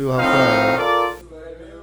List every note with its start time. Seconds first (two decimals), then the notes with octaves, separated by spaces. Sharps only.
0.19 A2 F3 C4 D#4 F#4 F5
0.78 F4 A4 A#4 D5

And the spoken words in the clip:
e o Rafael.